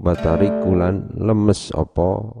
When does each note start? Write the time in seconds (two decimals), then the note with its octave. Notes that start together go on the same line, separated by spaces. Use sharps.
0.14 G3 A3